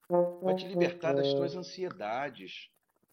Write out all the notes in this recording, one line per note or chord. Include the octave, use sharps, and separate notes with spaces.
F3
F#3
F3
C#3